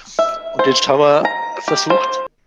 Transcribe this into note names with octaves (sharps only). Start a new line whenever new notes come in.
E5
C5
A#5
G4
C5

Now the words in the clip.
Und jetzt haben wir versucht,